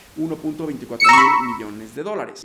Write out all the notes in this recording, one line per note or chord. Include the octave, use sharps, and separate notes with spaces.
A#5 B5 C#6 E6 C#7